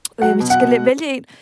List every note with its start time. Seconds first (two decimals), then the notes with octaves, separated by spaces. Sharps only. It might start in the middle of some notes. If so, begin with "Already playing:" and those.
0.22 F#3 F#5
0.40 B2
0.50 F#5
0.60 B2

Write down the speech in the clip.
Øh, Hvis jeg skal vælge en,